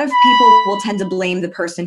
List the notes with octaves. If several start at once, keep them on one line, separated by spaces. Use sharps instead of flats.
B5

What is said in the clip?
of people will tend to blame the person